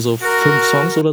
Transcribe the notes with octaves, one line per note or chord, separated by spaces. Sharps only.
F#4 A#4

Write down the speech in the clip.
so fünf Songs oder